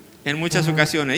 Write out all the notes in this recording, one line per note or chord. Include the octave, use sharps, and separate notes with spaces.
D#3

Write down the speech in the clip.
en muchas ocasiones.